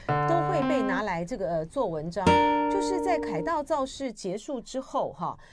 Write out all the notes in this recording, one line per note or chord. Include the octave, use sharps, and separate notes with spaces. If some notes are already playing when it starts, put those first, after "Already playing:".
D3
C4
D4 A#4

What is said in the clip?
都会被拿来这个、做文章。就是在凯道造势结束之后哈，